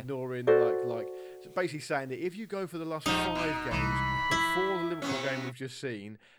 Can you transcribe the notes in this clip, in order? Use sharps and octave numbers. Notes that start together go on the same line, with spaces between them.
F#4 A4 C5 D5
D#1 G#2 F3 G3 D#4
B2
C2 E3 G#3 B5
F2 F3 E4
C3 B3 C#4